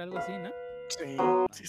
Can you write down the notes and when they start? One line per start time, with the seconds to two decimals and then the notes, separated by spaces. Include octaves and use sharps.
0.11 B4 F5
1.18 F#3 B3 C6